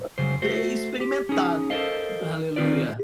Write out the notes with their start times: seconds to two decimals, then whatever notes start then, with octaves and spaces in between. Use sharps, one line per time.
0.18 F#2 C#3 C5
0.42 A3 F#4 C5
1.00 G4
1.29 C#4 D#4 G#4
1.70 A4 A#4 C5 D#5 F5
2.56 D#3 C4 D#4 F4 B4 D5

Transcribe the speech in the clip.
ser experimentado. Aleluia.